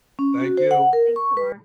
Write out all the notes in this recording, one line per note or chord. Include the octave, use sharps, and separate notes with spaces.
C#4
F#4
C5
F#5
A#4
C#6
B4